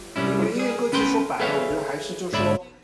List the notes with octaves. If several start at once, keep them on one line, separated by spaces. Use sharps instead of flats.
C2 F#2 G3 C#4 E4
G#4
B3 C#4 B4 G5 C6
G#4 A4 B4 C#5 E5 F5
G#2 D3 C#5 D5 E5 B5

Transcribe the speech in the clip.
因为音乐歌其实说白了，我觉得还是就说。